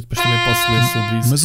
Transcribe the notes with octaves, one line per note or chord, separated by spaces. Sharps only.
F4